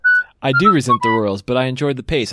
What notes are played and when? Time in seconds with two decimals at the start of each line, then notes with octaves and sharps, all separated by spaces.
0.04 F#6
0.53 F6
0.64 E6
0.89 C#6
1.01 B5